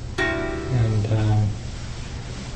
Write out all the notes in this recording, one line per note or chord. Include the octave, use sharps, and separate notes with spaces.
G2 A#2 G3 E4 F#4 G4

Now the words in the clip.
And um,